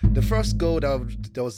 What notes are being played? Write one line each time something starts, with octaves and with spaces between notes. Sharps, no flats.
G#1 A2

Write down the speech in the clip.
The first goal that, was- that was